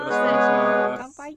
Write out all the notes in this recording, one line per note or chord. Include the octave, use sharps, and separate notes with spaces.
G#3 B3 G#4 B4 C#5